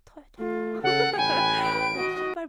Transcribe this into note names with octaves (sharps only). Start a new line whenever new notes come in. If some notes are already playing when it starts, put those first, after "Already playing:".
A3 F4
C#3 A4 F#5
A1 B4 G5 G#5
D7
F#4 D#5